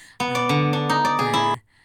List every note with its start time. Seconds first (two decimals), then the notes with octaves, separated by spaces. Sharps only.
0.20 B3
0.35 D5
0.49 D3
0.73 D4
0.89 D#4
1.05 D5
1.19 G#4
1.34 E4